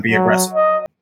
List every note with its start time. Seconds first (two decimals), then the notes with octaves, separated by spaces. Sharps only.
0.11 F#3
0.54 D#5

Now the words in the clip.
be aggressive.